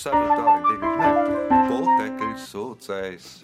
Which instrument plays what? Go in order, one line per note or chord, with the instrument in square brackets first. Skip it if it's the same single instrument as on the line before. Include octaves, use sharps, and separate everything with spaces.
[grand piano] D4 [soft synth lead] A#5
[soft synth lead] A5
A5
D6
[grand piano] E4 [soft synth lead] C6
[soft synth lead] A5
[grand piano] D4
[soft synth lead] F5
[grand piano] D4
[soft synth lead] C5
[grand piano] C4 [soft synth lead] A5
[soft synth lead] A#5
C6